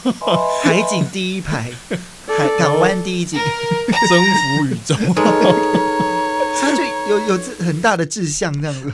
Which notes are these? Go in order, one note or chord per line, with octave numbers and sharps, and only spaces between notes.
B4 D#5 E5 G#5 B5 C6
A4 D5
A#4
A#5
G#3 D#4 A4 B4 C#5 A#5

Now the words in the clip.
嗯、海景第一排，海 港湾第一景，征服宇宙。okay. 他就有有志很大的志向这样子。